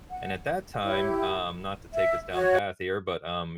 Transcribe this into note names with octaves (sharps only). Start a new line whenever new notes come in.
F#5
E4 G4 C#5 D5
C#5
E5
F#4 C#5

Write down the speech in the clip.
And at that time, um, not to take us down a path here, but um,